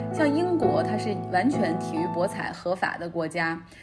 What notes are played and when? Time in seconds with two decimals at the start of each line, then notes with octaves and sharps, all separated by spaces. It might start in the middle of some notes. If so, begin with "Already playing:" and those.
Already playing: A2 E3 B3
0.11 F#4
0.17 A4
0.62 A2 E3 B3 F#4
1.52 A2 E3 B3 F#4
1.97 A5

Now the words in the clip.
像英国，它是完全体育博彩合法的国家。